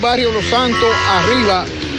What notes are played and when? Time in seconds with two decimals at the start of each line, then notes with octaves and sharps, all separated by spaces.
0.20 F#7
0.48 C7
0.72 C#6 E6 A#6 B6 F#7
0.89 B5 C6 F6 G#6 B6
1.04 B5 E6 G#6